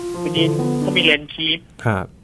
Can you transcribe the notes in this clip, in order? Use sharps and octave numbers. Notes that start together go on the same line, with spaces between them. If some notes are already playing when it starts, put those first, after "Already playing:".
Already playing: F4
F3
D3
B3
D4